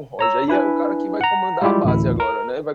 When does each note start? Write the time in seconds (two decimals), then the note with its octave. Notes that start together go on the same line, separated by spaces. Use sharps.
0.19 C#5 A#5 E6
0.48 D4 E4 B4 G#5
1.21 F#5 A#5
1.62 G3 G#3 E4 F4 G4
1.84 A1 D2 E4
2.20 A#4